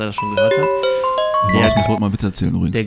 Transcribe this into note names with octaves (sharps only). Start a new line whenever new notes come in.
B5
C#5
G4
B5
C5
C6
D#5
C#6
B6
E5
G#5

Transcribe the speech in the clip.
er das schon gehört hat. der der Maus muss heute mal Witz erzählen übrigens.